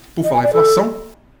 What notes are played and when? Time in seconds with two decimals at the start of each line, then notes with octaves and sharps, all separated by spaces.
0.24 D#5
0.34 G#5
0.43 D5
0.53 A4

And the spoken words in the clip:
Por falar em inflação